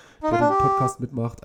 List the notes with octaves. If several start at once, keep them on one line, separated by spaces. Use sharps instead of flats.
D#4
F4
D4
G4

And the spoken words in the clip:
der den Podcast mitmacht.